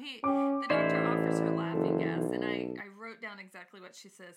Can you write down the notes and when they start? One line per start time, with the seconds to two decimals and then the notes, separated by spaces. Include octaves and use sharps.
0.24 C#4 G5 D6
0.70 A1 E3 D#4 E4 C5 D5
1.74 F#1 A4
2.14 B1